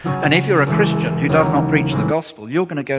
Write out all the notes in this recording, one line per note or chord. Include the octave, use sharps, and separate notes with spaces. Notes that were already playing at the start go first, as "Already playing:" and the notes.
C#3 F#3 C#4
C2 C3 E3 G#3
D#2 C#3 F#3 C#4
A2 E3 G#3 C4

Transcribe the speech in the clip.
and if you're a Christian who does not preach the gospel, you're going to go